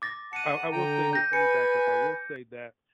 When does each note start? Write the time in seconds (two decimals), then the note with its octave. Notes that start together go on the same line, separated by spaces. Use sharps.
0.02 D6 A6 A#6
0.33 F#5 A5 C#7 D#7
0.72 D3 G5 A#5
1.13 G6 A#6
1.33 B4 G#5 C#7